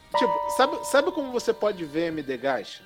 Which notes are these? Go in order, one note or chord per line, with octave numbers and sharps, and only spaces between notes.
D5 A#5 B5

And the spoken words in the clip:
tipo, sabe, sabe como você pode ver MD Gás?